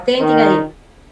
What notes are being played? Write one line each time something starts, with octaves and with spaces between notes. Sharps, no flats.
D#3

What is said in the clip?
Tentem aí.